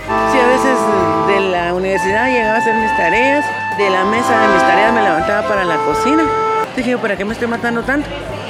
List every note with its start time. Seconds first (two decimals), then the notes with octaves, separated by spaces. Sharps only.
0.08 A3 E4 G4 A5
1.94 A5
3.80 C4 E4 G4 C6
4.28 G5
4.35 E5
4.41 G5
4.74 A5
4.96 G5
5.20 E5
5.43 C5
5.66 A4